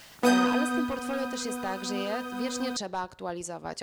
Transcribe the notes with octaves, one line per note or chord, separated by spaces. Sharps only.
B3 D#6 G6